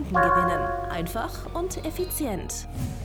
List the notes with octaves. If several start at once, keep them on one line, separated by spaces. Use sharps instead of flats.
F4 F#4 C#5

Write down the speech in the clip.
Kunden gewinnen. Einfach und effizient.